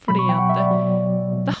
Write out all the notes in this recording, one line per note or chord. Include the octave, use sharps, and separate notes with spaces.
B2 F#3 B5
C#6
G5
F#5
E5
D5
B2 F#3
B2 F#3